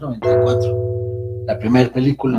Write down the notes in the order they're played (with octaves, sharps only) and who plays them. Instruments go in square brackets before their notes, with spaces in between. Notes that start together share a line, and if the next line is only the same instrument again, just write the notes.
[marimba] F#2 A2 F#4 B4 E5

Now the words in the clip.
94. La primera película.